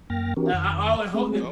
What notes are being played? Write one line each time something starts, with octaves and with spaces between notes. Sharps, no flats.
F#2 A#3 G5 F6 A6 A#6
E3 C4 D4 F#4 G4 A#4
F2 D#3
G#3 A3 C4 G#4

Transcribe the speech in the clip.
Uh, I, I would hope that Oh.